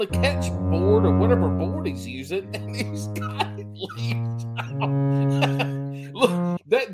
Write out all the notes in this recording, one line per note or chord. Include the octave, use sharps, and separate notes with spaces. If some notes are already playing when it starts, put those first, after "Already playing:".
F2
F#2
G#2
A#2
C#3
F3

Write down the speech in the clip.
a catch board or whatever board he's using, and he's got Look, that